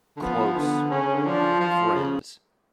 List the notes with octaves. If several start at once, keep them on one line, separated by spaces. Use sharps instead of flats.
D3
F3 B3
D3 B3
C#3 C#4
D3
F3 D4
F3 F4
C#3